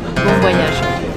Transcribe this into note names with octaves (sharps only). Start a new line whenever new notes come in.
C3
F#2
G#4
C3
F5
F4